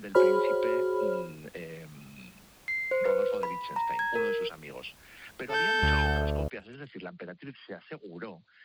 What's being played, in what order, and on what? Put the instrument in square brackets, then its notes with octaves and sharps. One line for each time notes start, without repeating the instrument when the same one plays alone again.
[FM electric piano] F#4 G#4 C5 C#5 B5 F6
[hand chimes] C7
C5
B4
B5
A#5
G#6
A#4
[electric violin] A4 G6
[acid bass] D2